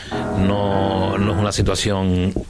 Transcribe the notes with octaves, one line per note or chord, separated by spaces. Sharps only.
F#1 E2 B2 G3 D#4
F#1 F#2 E3